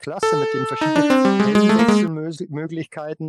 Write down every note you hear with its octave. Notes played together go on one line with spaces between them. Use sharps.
A4
D#4
D4
C4
G3
G#3
G#3
A3
A#3
G#3